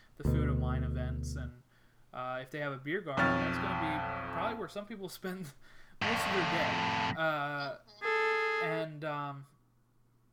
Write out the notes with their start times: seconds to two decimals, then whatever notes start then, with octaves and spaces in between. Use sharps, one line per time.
0.25 D2 B2
3.17 B1 F2 C#5 F6 A6
6.02 F2 A2
8.03 G#4 A4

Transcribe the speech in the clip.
the food and wine events. And uh, if they have a beer garden, that's going to be probably where some people spend most of their day. Uh, and um,